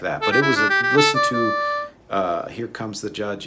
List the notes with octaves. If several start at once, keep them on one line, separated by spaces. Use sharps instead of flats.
A4
G4
E4
D4
G4
G4
A4
D5
D5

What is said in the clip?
that but it was a listen to uh, Here Comes the Judge.